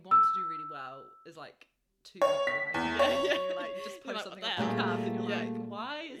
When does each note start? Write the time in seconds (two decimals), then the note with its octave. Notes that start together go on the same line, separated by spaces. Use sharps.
0.11 E6
2.22 C#5
2.47 B6
2.74 E2
2.99 C#5
4.57 A#2 G3 A3 G4 G#4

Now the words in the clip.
want to do really well is like two people like it. Yeah, and yeah. Then you're like you just post like, something "What off the cuff, and you're Yeah. like, why is